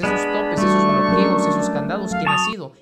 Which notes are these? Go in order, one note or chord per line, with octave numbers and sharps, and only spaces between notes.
G#3 B3 D4 B5
G3 A3 F#4 C#6
E5
F#3 C#4 A#4
F#3 F5
A5 C#6 D#6 F7